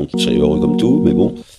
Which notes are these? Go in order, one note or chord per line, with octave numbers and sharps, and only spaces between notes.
F#3 A#3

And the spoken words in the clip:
serais, heureux comme tout, mais bon.